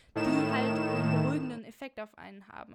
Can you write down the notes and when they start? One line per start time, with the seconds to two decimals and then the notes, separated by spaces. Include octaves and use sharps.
0.15 A2 D#3 E7